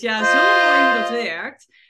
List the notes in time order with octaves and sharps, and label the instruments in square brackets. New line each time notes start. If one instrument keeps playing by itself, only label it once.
[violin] F4 D#5 [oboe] C5